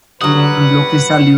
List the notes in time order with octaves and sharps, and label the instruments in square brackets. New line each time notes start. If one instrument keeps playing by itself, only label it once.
[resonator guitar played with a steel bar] F#3 G3 [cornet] B4 [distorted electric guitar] F#5 [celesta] D#6